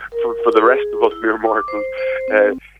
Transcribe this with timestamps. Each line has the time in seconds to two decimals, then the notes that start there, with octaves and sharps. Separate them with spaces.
0.12 A#4
0.58 G#4
1.11 E4
1.46 D6
1.68 C5
1.98 C5
2.28 C4